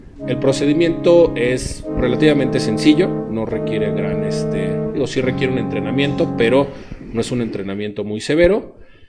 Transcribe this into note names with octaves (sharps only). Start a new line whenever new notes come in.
C#3 G#3 D#4
D#3 A3 C4 D#4
D#3 A3 D#4
F#2 C#3 G#3 C4